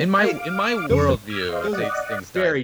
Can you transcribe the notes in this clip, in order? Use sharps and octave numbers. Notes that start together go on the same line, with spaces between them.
F5 D6
F2 C#3 C#6
D6 E6 F6 G#6
C5 D#5 F5
D5 D#5 F#5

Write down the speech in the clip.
in my I, in my worldview, these things very